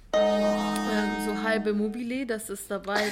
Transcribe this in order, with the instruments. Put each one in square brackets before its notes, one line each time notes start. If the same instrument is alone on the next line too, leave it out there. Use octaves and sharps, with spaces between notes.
[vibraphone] G#3 A4 F#5 [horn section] D#4 [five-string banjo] D#5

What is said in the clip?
Boah. Ähm, so halbe Mobile, das ist dabei.